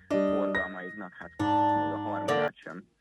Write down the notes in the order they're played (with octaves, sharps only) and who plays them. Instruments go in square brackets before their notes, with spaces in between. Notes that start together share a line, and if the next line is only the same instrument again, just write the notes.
[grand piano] G3 D4 [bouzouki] D#5
[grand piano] A#6
[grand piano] G#2 [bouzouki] D4
[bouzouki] D3 A#3 D5